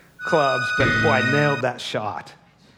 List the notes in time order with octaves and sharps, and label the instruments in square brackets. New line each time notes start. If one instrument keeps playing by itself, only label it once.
[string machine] D#6 [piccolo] F#6
[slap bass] A2 [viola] D#4 D#5